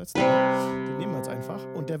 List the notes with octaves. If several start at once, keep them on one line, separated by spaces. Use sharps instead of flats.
C3 G3 B4